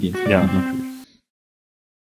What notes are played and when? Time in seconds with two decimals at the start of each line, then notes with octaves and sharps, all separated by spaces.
0.15 F#4
0.26 D5
0.37 C4
0.48 C4